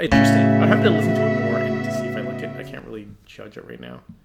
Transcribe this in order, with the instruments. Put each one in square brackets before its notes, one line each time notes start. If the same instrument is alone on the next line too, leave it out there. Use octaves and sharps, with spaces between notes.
[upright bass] A2 [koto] C#3 [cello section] B3 F#4 E5